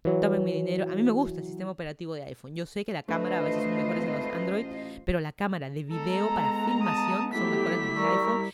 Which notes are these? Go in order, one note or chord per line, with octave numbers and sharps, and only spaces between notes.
E3 F#3
D2 A3 F4 B4 C5 D#5
G#1
A1
G#3 B3 A4 A#5
A5 D#6
F#3 A3 E4 G4 A4 B6
G3 A#4 D5 C#6 E6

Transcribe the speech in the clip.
tomen mi dinero. A mí me gusta el sistema operativo de iPhone. Yo sé que la cámara a veces son mejores en los Android, pero la cámara de video para filmación son mejores las de iPhone.